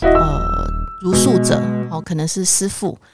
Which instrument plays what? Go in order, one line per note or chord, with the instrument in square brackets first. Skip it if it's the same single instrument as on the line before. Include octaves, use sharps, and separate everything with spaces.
[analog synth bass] D#1 [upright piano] E4 F#4 D#5
[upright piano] E6
[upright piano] B2 [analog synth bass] G#3